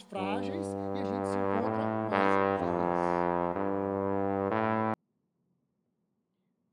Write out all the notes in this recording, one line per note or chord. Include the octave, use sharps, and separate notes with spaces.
G2
A2
G2
F2
G2
A2